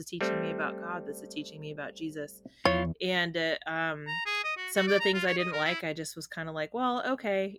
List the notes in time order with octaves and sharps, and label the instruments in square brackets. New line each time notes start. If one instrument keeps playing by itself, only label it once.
[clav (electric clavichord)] G3 A3 C4
[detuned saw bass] E2 [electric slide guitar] E3 F3 F4 [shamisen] C#5
[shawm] A#5
G#4
D#5
F#4
F#4
D5
A#5
F4
C#5
D#5
A#4
E4